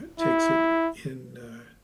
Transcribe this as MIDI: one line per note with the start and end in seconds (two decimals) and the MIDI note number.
0.20 0.89 64